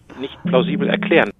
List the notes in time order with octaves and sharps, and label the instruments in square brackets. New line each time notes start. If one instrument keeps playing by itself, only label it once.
[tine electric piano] F3 G#3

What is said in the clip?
nicht plausibel erklären.